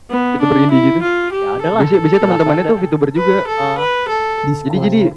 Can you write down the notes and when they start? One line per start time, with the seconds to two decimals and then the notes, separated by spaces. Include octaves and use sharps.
0.10 B3
0.41 D4
0.71 E4
1.02 F4
1.32 G4
1.64 A4
3.17 B4
3.47 A4
3.78 B4
4.08 A4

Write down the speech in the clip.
VTuber indie gitu. ya ada lah Biasanya, biasanya teman-temannya tuh VTuber juga. Eh, Discord, Jadi- jadi